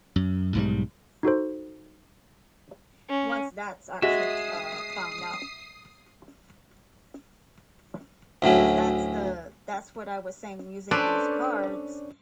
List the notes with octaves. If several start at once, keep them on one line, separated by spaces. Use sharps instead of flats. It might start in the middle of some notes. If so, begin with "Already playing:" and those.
F#2
B1 G#2 E3 G3
D#4 F#4 A4 C5
C#4
G#3 F#4 E5 D#6 C7
D2 A2 F#3 C#4
C#4 D4 A4 B4 C5 D5